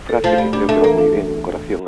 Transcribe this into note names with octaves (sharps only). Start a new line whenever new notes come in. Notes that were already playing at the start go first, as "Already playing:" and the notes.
A4
F3 A3
G3 A3
G3 D4
A3 D4
E3 A#3
D4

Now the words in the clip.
frase que creo que va muy bien en corazón